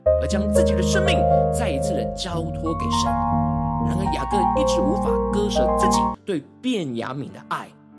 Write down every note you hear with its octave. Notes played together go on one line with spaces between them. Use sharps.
D#2 C5 D#5
D#3 G#3
D#2 A#4 C#5
C5
D#3 G#3
C5 D#5
D#2 C#5 F5
D#3 G#3 C#5 F5
D#2
D#3 G#3
G1
F2 D#3 A#3
G1
C#6
F2 D#3 A#3 C6
A#5
G1 F5 G#5
F2 D#3 A#3
G1
F2 D#3 A#3
A#1 G5 A#5
A#5 C#6
A#2 G3 A#3 G#5 C6
G5 A#5
A#1 C5
A#2 G3 A#3
A#1 A#4
A#2 G3 A#3
A#1 D#5 G5
G#5 C6
A#2 G3 A#3 G#5 C6
A#5 C#6